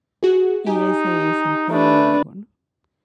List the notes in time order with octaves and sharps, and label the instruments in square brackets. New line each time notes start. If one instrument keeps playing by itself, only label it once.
[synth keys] F#4 G#4
[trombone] D#4 [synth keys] G4 G#5
[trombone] A3 [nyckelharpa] D4 B4